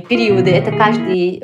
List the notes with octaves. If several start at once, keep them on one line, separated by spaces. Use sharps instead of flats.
F4
B2
D#3
A3
G#4
A#3
E4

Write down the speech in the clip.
периоды это каждые